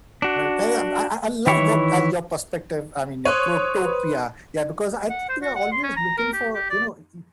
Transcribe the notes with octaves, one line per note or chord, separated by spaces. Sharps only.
D4 F#4
D#3 E3 E4 C#5
C5 C#5 C6 D#6 F#6 D#7
B4
F#5
C5
F#4
F#5
C6
C#4
A#5
A#4
G4
G4
D5